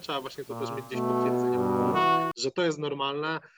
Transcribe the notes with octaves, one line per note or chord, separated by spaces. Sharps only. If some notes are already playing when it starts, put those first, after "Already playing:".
A#2
B2 A3
G2
E3 F#4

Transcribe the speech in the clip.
Trzeba właśnie to też mieć gdzieś potwierdzenie u kogoś, że to jest normalne,